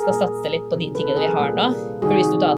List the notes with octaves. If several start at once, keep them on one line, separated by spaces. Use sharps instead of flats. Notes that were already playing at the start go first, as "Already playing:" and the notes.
Already playing: G#4 A#4
A#2 G3 A#3
C3 D#3 F#3
A4 B4
G#4 A#4
A#2 G3 A#3
C3 D#3 G3 F#4 G#4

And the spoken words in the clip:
skal satse litt på de tingene vi har nå. For hvis du da